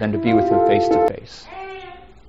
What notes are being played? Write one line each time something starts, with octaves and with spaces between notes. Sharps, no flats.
E4
F4
G4
F4 A4
F4 A4